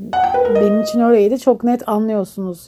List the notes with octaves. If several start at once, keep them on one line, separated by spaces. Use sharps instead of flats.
F#5
G5
B4
A#4
D#5